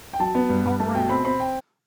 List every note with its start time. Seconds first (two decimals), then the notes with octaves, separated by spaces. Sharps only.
0.13 G5
0.20 F#3 A5
0.35 B3
0.49 G2
0.65 G2
0.79 A3 A5
0.94 B2 G5
1.09 C4 B5
1.24 C4 B5
1.40 G5